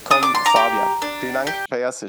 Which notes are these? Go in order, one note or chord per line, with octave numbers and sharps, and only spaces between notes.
D4 D#6
D6
C6
A#5 D6
G4
D4
G4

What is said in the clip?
willkommen, Fabian. Vielen Dank, Fayas.